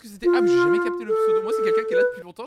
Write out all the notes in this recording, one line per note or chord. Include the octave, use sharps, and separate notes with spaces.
F4
A4
A4
B4